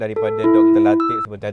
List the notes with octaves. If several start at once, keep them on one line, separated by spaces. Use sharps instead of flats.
A4
E4
E6